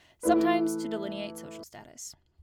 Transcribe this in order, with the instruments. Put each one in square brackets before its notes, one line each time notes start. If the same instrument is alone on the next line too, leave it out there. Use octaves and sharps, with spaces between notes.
[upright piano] E3 A3 E4 B4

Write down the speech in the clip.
sometimes to delineate social status.